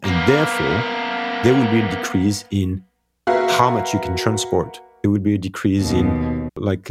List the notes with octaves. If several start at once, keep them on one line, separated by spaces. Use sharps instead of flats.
A#3 B3
A#3 F#4 A#4 B4 E5 F5
D#2 B2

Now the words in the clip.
and therefore there will be a decrease in how much you can transport. There will be a decrease in like